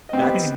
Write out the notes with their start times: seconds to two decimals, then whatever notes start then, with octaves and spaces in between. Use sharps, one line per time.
0.09 D#5
0.13 C4
0.17 G4
0.21 B3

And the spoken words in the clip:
That's mm-hmm.